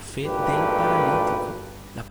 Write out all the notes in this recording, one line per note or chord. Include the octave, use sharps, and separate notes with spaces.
G#1 G2 A#2 A3 G4 B4